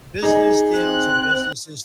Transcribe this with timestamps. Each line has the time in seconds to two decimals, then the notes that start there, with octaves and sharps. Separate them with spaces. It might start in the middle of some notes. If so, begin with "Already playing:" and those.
0.22 D#4 G#4
0.74 C4 F#6